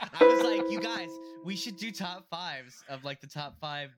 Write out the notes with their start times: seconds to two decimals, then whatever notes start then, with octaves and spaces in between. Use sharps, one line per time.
0.21 E4 B4 C5